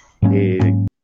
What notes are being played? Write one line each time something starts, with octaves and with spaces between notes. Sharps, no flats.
G#2 F#3 A#3 C#4
G#2 F#3 A#3 C#4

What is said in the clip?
eh,